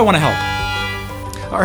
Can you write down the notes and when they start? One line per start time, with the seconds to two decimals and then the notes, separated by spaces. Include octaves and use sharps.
0.21 G#5 B5 D6 F6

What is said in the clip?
I want to help. Our